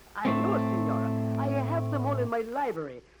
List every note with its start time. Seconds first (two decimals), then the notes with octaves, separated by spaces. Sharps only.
0.25 A2 A3 C4